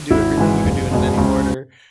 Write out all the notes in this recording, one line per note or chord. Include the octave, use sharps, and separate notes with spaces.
G#1 E4
G#2 E3
F#1
E2 B2 G#3
C#2 C#4